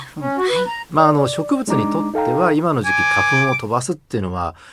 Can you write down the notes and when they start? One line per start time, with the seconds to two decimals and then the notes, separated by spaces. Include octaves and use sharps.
0.20 C#4
0.37 F#4
0.49 B4
0.67 A#5
0.99 D5
1.67 G#3 D4 D#4 A#5 D6
2.14 D#4 A4 F5 G5 A#5
2.86 G#5 D6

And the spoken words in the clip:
花粉、はい。まあ、あの植物にとっては今の時期花粉を飛ばすっていうのは